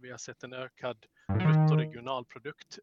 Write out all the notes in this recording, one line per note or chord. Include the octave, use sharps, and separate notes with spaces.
G2
A2
F#3
D#3